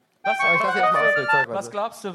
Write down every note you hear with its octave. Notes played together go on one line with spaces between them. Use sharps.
G5
C#6
C5
F#5
D#5
D5
F6
A5